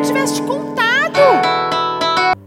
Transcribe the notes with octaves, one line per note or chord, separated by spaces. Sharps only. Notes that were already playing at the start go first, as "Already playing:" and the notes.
Already playing: E2 D3 G#3 D4 G#4
E2 B2 A3 F#4
E4
E4
E4
F#4